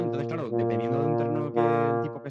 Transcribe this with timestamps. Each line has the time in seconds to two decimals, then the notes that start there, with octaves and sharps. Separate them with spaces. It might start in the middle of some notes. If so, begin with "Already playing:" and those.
Already playing: A#2
0.51 A#2
1.55 A#2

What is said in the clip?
Entonces, claro, dependiendo de un terreno que el tipo que